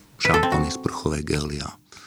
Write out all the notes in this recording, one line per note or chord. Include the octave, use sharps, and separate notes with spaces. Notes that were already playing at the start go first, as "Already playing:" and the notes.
B4
A4
C4
F#4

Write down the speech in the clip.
šampóny, sprchové gely a